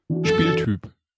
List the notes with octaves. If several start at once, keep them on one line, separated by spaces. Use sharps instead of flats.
E3 D4 F#4
F#2 A4
E3 D4 F#4